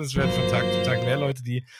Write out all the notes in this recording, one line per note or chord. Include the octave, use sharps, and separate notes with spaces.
G1 F3 F#3 A#3 C5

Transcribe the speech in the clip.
Es werden von Tag zu Tag mehr Leute, die